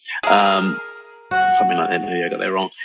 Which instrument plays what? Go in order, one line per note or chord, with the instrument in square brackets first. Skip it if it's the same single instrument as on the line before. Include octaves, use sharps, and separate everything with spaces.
[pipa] G#4 A#4
[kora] F#4